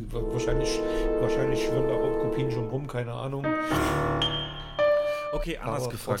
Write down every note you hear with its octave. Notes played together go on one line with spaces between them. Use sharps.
B2 D#3 G#3 E4 F4 A4
D#4
D1
G7
D5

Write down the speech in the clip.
Wahrscheinlich, wahrscheinlich schwirren da Raubkopien schon rum, keine Ahnung. Okay, anders Aber gefragt.